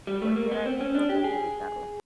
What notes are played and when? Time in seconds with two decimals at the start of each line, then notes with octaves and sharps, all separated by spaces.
0.07 G3
0.22 A3
0.36 A#3
0.51 B3
0.66 C4
0.81 C#4
0.95 D4
1.09 G4
1.24 G#4